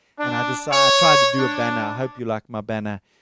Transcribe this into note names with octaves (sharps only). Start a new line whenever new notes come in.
D4
C#5
D4